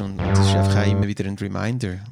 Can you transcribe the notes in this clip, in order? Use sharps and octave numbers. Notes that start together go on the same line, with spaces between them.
F2
G2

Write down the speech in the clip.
Und, und das ist einfach auch immer wieder ein Reminder.